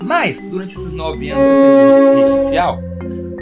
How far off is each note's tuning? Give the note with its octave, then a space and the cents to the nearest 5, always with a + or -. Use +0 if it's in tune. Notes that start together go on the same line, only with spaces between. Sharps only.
C#4 -15